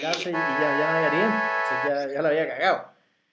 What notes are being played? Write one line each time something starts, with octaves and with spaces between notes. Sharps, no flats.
A4 B4 C#5 E5 G#5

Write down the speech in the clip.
casa y, y ya, ya no había tiempo, ¿cachai? Ya, ya la había cagado.